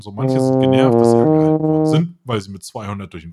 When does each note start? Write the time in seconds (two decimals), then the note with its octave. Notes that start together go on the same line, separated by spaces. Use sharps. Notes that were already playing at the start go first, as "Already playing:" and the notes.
0.20 C3
0.89 A#2
1.24 D#3
1.59 D#3